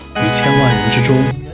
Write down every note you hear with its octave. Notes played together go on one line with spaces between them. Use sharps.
B2 G#3 D#5 F#5
G#5 B5
F#5 A#5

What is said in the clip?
于千万人之中